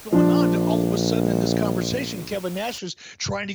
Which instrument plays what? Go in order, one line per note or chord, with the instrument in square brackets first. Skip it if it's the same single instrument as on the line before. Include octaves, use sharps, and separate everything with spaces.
[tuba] A#1 [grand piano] F3 D4